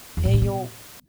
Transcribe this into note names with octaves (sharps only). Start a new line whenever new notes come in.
E2
A2
D3
B2